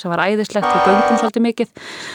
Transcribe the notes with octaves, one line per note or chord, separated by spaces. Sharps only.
B3 D4 A#4 G5 C#6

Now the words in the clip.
sem var æðislegt, við göngum svolítið mikið.